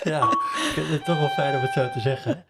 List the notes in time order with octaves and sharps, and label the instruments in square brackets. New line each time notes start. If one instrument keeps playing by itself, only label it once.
[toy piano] C#6
[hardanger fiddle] G5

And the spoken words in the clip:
Ja, ik vind het toch wel fijn om het zo te zeggen.